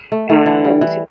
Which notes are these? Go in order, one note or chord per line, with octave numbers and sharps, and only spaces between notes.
A3
A3
E3
G3
E3